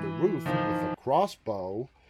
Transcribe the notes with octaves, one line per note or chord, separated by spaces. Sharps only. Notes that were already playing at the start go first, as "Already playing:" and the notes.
Already playing: E3
D#3 F3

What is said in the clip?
the roof with a crossbow